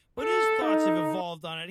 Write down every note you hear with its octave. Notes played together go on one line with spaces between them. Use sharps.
A4
D#4